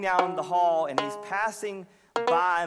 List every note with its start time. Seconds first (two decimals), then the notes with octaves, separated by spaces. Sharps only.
0.19 F#3
0.98 G#3
2.16 A#3
2.27 B3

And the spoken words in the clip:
down the hall, and he's passing by